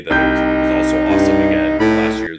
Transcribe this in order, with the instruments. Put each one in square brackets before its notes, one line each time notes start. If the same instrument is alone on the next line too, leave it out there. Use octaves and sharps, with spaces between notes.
[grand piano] C2 G5 G6 [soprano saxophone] D#4
[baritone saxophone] G2
[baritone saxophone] A2 [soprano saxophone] B5